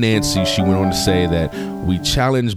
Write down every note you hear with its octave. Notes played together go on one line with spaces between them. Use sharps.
D3
C#5 E5
G3 C#4 D5 F#5
E5 G5
D3 E5 G5
G3 C#4
D3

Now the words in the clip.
Nancy, she went on to say that we challenge